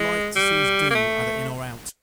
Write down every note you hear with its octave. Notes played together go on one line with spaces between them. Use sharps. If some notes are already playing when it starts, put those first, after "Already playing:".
Already playing: G#3
G3
A#3
A3